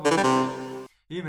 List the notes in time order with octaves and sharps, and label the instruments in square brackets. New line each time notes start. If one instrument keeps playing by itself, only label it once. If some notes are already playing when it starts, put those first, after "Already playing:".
[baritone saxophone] D3
E3
G3
C3